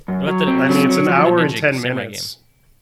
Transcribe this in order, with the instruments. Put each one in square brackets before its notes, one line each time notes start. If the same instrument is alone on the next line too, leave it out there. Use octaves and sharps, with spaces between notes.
[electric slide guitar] F#2
F#3
C4
F#3
F#3
F3